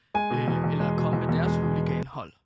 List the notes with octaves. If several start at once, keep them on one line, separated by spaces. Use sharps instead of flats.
G#3 G#5
B2
E2
E2
G#3
B2
E2
E2
G#3
B2